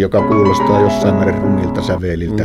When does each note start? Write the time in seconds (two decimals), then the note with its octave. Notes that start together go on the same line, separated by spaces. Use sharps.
0.18 B2 G#3 C#4 B5
0.32 C#6
0.45 B5
0.59 B2 G#3 C#4 A#5
0.74 G#5
0.87 E5
1.01 B2 G#3 C#4
1.42 B2 G#3 C#4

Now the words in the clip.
joka kuulostaa jossain määrin rumilta säveliltä,